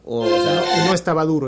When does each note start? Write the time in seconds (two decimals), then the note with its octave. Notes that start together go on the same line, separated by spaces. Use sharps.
0.18 F4 C5 C6
0.59 F#5 A5 A6 A#6 C7